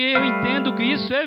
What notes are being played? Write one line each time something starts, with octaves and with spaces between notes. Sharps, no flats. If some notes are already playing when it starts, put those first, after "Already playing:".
G3 A3 B4 F5